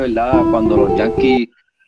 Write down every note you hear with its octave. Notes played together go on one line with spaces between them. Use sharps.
E4
F4
G4
A4
G4